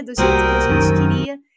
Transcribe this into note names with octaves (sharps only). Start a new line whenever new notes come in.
C2 A#3 C4 F#4 G4 A#4 G5 D#6
F#2 D#3